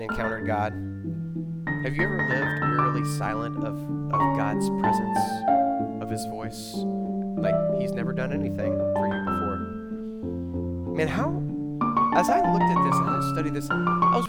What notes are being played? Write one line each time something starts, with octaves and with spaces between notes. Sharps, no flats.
A3 F6
A6
G2
G2
E3
E3
D3 A#6
A3 A#6
A#6
D3 A6
A6
G6
D3 E6
D6
D3
D3
D4
D3
C#6
C#4 A#5
G3
A2 A5
A2 G5
C#4 F5
A2
A2
A2
G3
G3
E3 D5
E5
D5
G3
E3
G2
C#5
G2 D5
D5
G3 A5
G6
F2 E6
A3
A3
F2
F2
F2
D3
D3
A#3 D6
C#6
D4 A5
F5
F3 A5
A#5
C#3 C#6
D6
C#3 E6
D4
F3 F6
D6
F3 C#6